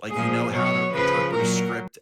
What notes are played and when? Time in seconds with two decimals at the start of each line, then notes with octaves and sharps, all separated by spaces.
0.11 A#2 F3 G#4
0.52 B2 F#3 C#5
0.92 C#3 F3 B4
1.33 A#2 F#3 A#4